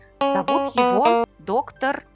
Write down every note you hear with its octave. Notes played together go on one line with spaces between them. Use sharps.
C#4
C#4
B3
A#3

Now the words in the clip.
Зовут его доктор...